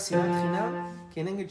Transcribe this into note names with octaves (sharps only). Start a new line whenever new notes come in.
F3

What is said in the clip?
שנאת חינם כנגד